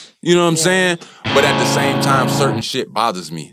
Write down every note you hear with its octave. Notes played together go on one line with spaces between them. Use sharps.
A2 C#3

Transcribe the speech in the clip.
You know what I'm saying? But at the same time, certain shit bothers me.